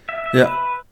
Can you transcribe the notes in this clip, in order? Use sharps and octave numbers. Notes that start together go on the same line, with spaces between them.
E5
E5
B4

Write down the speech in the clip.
Ja,